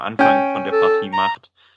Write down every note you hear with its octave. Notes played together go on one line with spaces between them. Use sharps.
C#4 G5
A4
A#5